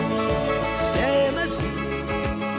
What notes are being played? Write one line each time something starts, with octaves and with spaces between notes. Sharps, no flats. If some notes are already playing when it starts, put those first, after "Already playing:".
Already playing: E2
A3
D3
C#4
E4
E4
C#4
F#3